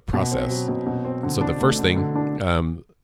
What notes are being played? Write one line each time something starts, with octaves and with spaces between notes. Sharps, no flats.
B2
C4
F#3
B2
B2
C4
D3
D4
A3
D3
D3
D4